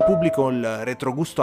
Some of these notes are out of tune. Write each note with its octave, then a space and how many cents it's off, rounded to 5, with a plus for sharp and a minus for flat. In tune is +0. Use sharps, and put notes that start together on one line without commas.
E5 -35